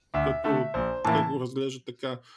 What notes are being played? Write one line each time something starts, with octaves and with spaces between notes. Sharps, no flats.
D2 E5
D3 A3 E5
A#1 C5
A2 E3 A#3 E4 A5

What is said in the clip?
Като те го разглеждат така,